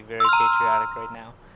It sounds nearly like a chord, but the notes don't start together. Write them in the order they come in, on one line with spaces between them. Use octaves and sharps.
E6 C6 F6 A#5